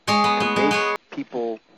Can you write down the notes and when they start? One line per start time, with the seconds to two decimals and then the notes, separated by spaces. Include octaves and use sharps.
0.07 G#3 G#4 C#5
0.24 B3
0.40 B3
0.56 G#3
0.71 B3 G#4 C#5